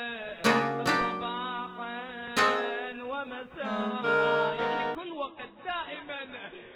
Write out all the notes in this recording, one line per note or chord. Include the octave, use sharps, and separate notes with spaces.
C#3 A#3 C#4 D4 F4 F#4
F#3 D4 G4
G#3 C4 F4 G#4 A4 F#5
G#3 A3
D3 D#3 G#3 A#4
D#3 G#3 A#3 B3 A#4